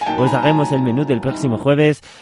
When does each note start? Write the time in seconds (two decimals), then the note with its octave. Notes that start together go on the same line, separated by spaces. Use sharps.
0.01 G#5
0.06 A#2 F#3 A#3 D#4 G5 A5
0.18 B5
0.27 G#5 A#5
0.43 A5
0.46 G#5 A#5
1.27 E3 G3 C4 D#4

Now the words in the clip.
Os daremos el menú del próximo jueves.